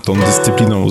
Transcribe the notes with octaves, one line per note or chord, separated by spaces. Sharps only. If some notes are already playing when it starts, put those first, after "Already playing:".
D3 E3 F#3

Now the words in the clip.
tą dyscypliną,